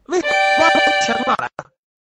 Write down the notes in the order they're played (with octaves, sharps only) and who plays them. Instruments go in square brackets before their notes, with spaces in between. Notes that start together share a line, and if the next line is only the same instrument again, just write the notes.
[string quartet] D5 G5